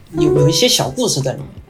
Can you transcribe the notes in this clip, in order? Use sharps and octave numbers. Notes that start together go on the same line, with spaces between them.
F4
F#4
B4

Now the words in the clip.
有有一些小故事在里面，